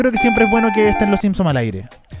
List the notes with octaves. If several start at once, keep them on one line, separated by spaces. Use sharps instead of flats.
C4 G4 G5
G5
A5
D4 F4 A4 A5
G5
F5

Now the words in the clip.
creo que siempre es bueno que estén Los Simpsons al aire.